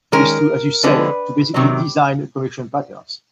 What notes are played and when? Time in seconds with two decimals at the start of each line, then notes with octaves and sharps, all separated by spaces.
0.12 D#3 G#3 C#4 A#4
0.83 D3 F3 G#3 C4 B4
1.54 C3 D#3 F#3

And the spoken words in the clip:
is to, as you said, to basically design connection patterns.